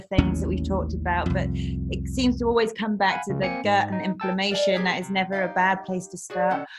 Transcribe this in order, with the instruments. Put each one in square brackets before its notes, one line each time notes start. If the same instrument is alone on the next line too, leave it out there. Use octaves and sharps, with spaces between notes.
[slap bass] A1 D#2 C#4
C2 F2
[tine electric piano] F5 F#5 G#5 B5
C#2 C#3
A#3 C4 G#5 C#7
G#2
D#4
A#4 G5 A5 E6
[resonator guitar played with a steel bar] A#4 D5 D#5 F5 G#5
A#3 C4 G4 G#4 C5 G#5
C3
D#4 G4 D#5 F5
F#4 G#4 D5
B2 D3 C#4 A4 D#5 F#5